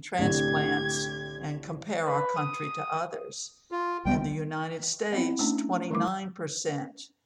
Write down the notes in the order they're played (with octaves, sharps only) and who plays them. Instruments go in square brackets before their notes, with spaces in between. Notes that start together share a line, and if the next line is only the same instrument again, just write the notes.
[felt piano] C2 A2 D3 [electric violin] G4 G#6
[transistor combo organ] B4
D#6
[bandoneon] F4
[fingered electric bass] C#2 G3 B3 [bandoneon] G5
[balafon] B3 C4 E4
A3 C#4 D4
D#3 G3 A3 E4 D6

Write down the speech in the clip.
transplants and compare our country to others. In the United States, 29%